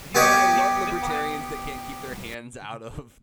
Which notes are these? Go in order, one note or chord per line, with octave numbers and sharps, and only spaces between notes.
B3 G4 C#5 D#5